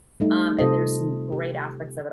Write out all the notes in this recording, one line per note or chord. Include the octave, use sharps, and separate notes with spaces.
G3 A3 D#4
C3 F4 A4 C5 D#5
G4